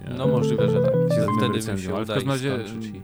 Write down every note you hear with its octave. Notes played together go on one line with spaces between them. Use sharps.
D3 A3 C4 B4
A4
C3 E3 A3 B4
A4
B4
C5
C3 E3 B3 D4 B4
D5
B2 A3 D4 C6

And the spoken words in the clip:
e, No możliwe, że tak. się Wtedy zajmiemy recenzją, się ale w każdym razie